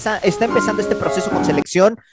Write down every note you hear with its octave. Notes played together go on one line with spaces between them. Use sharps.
G#4
G2 F4 C6 F6
G#3 C#4
G#4 C#5 E5 F5
E2 G2 B2 D3 F#3